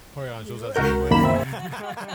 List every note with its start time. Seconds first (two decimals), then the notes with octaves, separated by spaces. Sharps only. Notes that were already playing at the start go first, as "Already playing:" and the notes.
0.75 C#2 F#4 A#4 G6
1.10 F#2 D#3 A#3 B5 E7
1.24 C4 E5